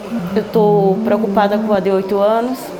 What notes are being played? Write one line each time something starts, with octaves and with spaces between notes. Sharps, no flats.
A#3
F3
G3
F3
E3
F3
A3
A#3
A3
G3
A3